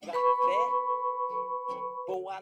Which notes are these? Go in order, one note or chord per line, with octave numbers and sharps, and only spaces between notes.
B4 B5 C#6